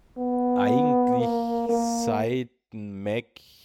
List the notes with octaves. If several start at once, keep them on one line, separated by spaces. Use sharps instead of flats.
B3
A#3
A#3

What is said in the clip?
eigentlich seit Mac